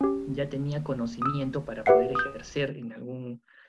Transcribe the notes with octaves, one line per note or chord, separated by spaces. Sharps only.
C#4 G4
D#6 E6
G4 B4 E5 F#5 C7
D#6 G6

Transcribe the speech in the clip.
ya tenía conocimiento para poder ejercer en algún,